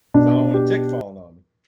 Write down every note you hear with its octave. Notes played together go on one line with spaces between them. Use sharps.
B2 D4
G4